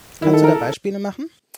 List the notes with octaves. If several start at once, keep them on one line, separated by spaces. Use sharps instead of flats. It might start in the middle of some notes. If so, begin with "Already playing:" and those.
D#3 E4
A4
A#4
A4